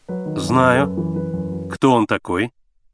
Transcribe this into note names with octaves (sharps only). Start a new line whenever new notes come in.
F#3 B4
D#3
F#2
F#2
A4
F#2 B4
E3
E3 B4
F#2
F#3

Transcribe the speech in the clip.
«Знаю». «Кто он такой?»